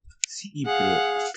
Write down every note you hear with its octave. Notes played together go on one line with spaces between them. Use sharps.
G#4 F5 F#5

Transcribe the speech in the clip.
Sí, pero,